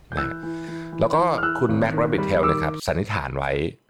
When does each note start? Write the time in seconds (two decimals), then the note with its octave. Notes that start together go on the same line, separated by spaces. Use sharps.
0.12 G6
0.17 E3 E6 F#6
0.43 E3
0.68 E3
0.92 E3
1.18 E3
1.38 F6
1.43 E3 E6 F#6
1.69 G#1
1.93 D#3
2.18 G3
2.43 D#3 D6 E6